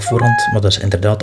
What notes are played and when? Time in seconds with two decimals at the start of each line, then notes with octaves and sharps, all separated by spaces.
0.06 F5
0.11 F#4
0.17 F4
0.22 G#5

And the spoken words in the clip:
voorhand, maar dat is inderdaad